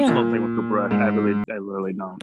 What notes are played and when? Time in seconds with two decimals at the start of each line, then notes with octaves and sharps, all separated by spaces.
0.08 A#2
0.91 G#2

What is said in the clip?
I'm still playing with Cooper Rush. I really, I literally don't.